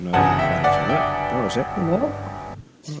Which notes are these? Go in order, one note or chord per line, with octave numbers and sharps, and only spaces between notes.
G1 F#2 C#3 F#3 F#5 A5
E5 G5
D5 F#5
E5 G5